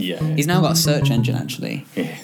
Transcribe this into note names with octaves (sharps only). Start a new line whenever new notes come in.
D#3
D#3
E3
D#3
C#3
B2